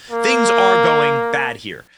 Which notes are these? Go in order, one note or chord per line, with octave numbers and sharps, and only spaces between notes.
A#3